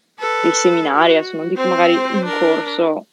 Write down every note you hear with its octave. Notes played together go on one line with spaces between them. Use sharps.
A4 B4
F#4
C4 C5
D4 A#4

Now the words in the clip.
dei seminari, adesso non dico magari un corso,